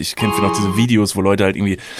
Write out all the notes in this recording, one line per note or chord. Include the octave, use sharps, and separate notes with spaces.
F3 E4 G4 G#4 G#5 A#5 C6 C#6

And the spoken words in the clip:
Ich kenne finde auch diese Videos, wo Leute halt irgendwie,